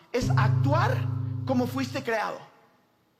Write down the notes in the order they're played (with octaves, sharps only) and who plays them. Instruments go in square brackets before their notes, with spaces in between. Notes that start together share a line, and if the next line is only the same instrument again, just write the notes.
[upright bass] G#2 C3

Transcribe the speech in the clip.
es actuar como fuiste creado.